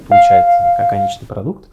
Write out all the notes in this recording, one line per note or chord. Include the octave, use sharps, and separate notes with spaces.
F5